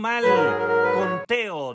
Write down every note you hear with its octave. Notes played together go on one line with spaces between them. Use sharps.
G#2 F#3 B4
A#4
G#4
A#4
A#4
B4
C#5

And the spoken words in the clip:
mal conteo